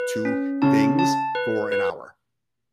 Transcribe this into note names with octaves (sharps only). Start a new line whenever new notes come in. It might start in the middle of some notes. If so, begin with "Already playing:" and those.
Already playing: B4
C#4
C#3 A5
A5
B4
B4